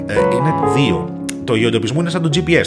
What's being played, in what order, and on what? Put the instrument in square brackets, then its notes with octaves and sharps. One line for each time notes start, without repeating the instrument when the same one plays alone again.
[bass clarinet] F#3 [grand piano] B4
[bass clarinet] E3
[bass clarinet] D3 [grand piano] G#4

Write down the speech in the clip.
Ε, είναι δύο. Το γεωεντοπισμό είναι σαν το GPS.